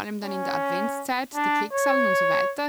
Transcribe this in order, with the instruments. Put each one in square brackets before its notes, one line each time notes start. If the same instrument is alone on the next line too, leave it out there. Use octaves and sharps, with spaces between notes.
[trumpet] C#4
D4
C#5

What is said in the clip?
allem dann in der Adventszeit, die Keksalen und so weiter.